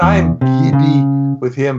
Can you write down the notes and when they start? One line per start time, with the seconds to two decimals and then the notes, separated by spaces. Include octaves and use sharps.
0.02 E2
0.41 C3
0.73 C#3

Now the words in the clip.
I am giddy with him